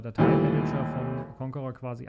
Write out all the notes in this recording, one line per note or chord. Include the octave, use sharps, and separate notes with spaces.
D#2 A#2 E3 G3 A3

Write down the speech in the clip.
Dateimanager von Conqueror quasi